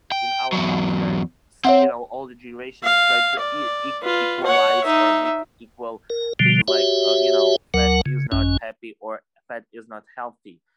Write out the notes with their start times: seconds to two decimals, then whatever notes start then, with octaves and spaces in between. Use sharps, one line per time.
0.12 G5
0.53 E2 F#3
1.65 C4 C#5 E5 F#5
2.83 F5
3.39 D5
4.03 F4 B4
4.43 C#5 F#5
4.84 D#4 E5
6.10 A#4
6.39 B2 D3 F3 G3
6.68 F#4 G4 C#5 E5
7.74 D2 F#3 A#4 F#5
8.06 C#3
8.32 G#1 F#2 C#4